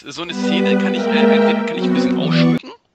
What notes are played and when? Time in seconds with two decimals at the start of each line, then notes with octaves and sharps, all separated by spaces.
0.25 G3 B3 B4
0.91 G#3 A#3 A#4 E5 G5
1.71 F#3 B3 C4 F#4
2.16 E3 B3 D5 C#6